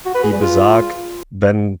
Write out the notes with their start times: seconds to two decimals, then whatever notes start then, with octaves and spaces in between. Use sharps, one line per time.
0.06 F#4
0.15 B4
0.23 G#4
0.32 G3
0.41 F4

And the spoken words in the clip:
die besagt, wenn